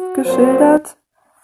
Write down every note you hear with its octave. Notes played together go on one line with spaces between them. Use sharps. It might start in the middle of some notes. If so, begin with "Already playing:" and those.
Already playing: F#4
A#2 F#3 C4 C5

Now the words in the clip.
geschildert